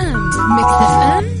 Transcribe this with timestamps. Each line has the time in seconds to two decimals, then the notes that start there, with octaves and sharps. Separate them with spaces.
0.14 E4 C#6 F#6
0.32 F#6
0.38 E4 B5 E6
0.50 G#5 C#6
0.62 B4 F#5 B5
0.73 F#5
0.79 G#5
0.87 E4
0.95 G#5